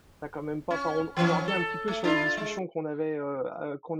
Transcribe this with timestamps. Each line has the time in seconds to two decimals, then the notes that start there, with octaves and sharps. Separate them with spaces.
0.71 C#4
1.17 E3 F3 C#4
1.48 A4
1.88 A3
2.04 D4 E4 F4
2.37 G#3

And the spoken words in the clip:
t'as quand même pas. Enfin, on, on, en revient un petit peu sur les discussions qu'on avait euh, qu'on